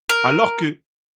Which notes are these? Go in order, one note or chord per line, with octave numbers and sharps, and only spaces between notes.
A#4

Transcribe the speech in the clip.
Alors